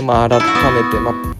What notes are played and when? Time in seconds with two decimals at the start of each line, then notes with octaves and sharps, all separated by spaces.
0.32 A4
0.40 E4
0.47 F#4
0.55 B3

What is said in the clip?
まあ、改めて、まあ、や